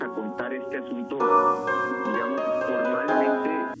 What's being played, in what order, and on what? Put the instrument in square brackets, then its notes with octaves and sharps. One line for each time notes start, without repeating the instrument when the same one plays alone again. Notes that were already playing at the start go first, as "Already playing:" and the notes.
Already playing: [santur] F#3 C#4
F#3 A#3 D4 B4
C5
C5
C#5
D#5
C5
B4
G#3 C4 E4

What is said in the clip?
a contar este asunto digamos formalmente